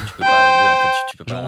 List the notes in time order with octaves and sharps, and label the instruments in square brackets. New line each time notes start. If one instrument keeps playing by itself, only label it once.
[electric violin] C5 G5